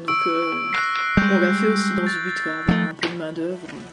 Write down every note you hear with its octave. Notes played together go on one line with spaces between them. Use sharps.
C#6 E6 D7
F#6 A#6 C7
G3 G#3 G6
A6
F3 A3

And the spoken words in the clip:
Donc euh, on l'a fait aussi dans ce but-là, avoir un peu de main d'œuvre